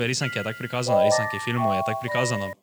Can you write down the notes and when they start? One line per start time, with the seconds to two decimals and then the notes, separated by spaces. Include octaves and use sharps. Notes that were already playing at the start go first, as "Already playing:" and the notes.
0.21 F6 B6 C7 F7 F#7
0.86 B4 C5 D5 D#5 G5 B5
1.11 A5 A#5 D6 A6 A#6
1.57 E5 G5 C#6
2.06 D5 B5 A#6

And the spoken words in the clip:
v risanki, je tako prikazano, risanki filmu je tako prikazano.